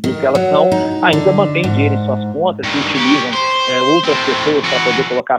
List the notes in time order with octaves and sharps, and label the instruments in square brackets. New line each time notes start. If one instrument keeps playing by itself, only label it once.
[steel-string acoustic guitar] D#3
F#3
D#4
D3
G#2
[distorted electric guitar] G2 D#3
G4 C#5
C5
A2 C4
E3 F#4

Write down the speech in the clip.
viu que elas são, ainda mantêm dinheiro em suas contas, se utilizam é, outras pessoas para poder colocar